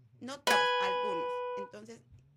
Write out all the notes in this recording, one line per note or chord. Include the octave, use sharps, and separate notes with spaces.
B4 G#5